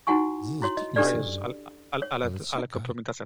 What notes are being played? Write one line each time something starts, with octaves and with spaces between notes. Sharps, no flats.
D#4 E4 F#4 F#5 G#5 C#6
E4 F#4 C#5 C6
D#5
C#4 D4 G4 A4 B4 D5
C#5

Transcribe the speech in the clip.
Kliknij sobie. Jezus, ale, ale, ale, ale, ale kompromitacja.